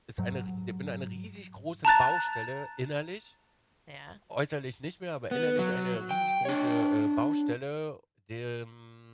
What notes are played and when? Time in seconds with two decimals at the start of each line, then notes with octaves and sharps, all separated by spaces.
0.18 G#2 F#3
1.85 A5 A#5 F#6 A6
5.31 B3
5.59 F#3
6.11 G5
6.45 D4 C#5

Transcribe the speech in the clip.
Ist eine riesige, bin eine riesig große Baustelle innerlich. Ja. Äußerlich nicht mehr, aber innerlich eine riesig große äh, Baustelle, die,